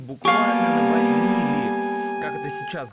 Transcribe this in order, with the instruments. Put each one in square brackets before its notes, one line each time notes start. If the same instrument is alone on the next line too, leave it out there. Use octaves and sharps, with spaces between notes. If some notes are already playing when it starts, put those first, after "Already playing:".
[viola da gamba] G3 A#3 B3 [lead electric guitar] G4 A4 [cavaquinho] F5 C#6 [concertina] G#5